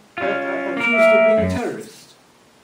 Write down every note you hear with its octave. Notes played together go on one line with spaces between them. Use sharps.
C#4 F4
A#3 A#4
E5
F#2